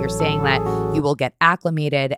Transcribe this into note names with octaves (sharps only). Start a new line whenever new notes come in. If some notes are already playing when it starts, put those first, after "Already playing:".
Already playing: A1 F#3 A4 C#5
A1 A4
G#4
A1 F#4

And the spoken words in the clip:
You're saying that you will get acclimated.